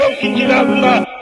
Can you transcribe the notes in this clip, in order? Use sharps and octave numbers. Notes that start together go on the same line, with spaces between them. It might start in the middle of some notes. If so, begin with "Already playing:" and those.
G#3
B3
C#4
C#4
G#3
F#3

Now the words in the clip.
ve zincir altında